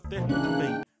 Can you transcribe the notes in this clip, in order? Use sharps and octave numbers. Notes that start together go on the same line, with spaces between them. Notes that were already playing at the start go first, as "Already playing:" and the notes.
D2
D2 B2 D#3 F3
C#3 E3 A#3 C#4 D4 F#6
D#4
G5